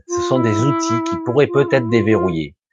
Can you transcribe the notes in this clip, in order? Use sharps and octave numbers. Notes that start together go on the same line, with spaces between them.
F4
E4
F4
E4
F4
F4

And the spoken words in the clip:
Ce sont des outils qui pourraient peut-être déverrouiller.